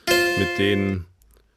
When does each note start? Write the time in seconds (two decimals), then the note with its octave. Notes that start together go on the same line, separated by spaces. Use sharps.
0.08 F4 C5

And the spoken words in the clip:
mit den